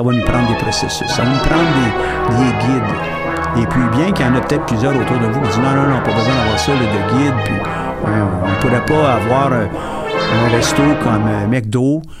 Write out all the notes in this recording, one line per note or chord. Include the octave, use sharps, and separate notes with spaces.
D#5
D#5
C2 C3 E3 C#5
G#5
A5
D#2 D#3 G#5
G#5
C2 C3 D#3 F#5
E5
E5
F#4
C2 C3 E3 E4
F#4
C2 C3 D#3
E2 D#3 G#4
A4
E2 C#3 E3 D#5
C#5
C5
C#5
D#2 C#3 E3
E2 C#3 E3
C2 C3 E3
C#2 C3 D#3
F#4
A1 A2 E3 G#4
G#1 F#2 C#3 E3 A4
C#2 C3 D#3
C#5
C#5
D#2 D#3 D#5
F#5
G#5
E2 D#3 C5
C5
A4
G#1 G#2 D#3 G#4
D#5
C2 C3 E3
A1 G#2 D#3
A1 G#2 D#3 C#5
G#1 F#2 E3 C#5
C5
A4
A1 A2 E3
C#2 C3 D#3
A4
C#2 C#3 E3 C5
A4
E4
D#4
C2 C3 D#3 C#4
D#4
A1 G#2 D#3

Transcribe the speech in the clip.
va nous prendre des processus, ça va nous prendre des, des guides. Et puis, bien qu'il y en a peut-être plusieurs autour de vous qui disent non, non, non, pas besoin d'avoir ça, de guide, puis hein, on ne pourrait pas avoir un resto comme euh, McDo,